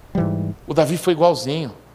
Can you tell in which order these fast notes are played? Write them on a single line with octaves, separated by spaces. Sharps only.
G3 E3 G#2